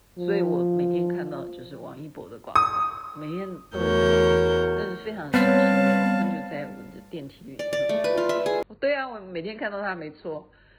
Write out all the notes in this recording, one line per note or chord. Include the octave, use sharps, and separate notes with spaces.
F3
D#6
E2 A3 F#4 A#4 C#5 G6
G3 B3 C4 C#5 F5 A5
D5
D5
A3
B4
F4
E5
G#4